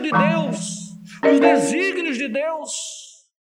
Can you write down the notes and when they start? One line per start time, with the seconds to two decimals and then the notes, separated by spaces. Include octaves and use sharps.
0.12 E3 F3 G#3 A#5 C#6
1.23 C#4 G4 A#4 D5 D#5
1.41 D4 A#4 C#5 E5 F5 A5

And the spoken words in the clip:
de Deus, os desígnios de Deus.